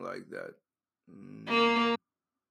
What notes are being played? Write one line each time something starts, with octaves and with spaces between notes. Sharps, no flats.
A#3